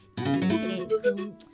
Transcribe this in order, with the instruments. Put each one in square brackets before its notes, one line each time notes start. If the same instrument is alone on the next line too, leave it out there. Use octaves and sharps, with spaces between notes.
[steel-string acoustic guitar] B2
C#3
E3
F#3
[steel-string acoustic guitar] A3 [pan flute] E4
[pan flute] F#4
F#4
A4
B4
F#4